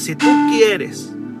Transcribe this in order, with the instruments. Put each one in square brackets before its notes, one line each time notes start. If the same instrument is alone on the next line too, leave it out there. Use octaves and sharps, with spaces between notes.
[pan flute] D4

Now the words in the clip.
Si tú quieres